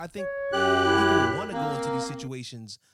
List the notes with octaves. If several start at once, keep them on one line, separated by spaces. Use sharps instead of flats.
C#5
F#2 G4 F#6
E4
A#3 C4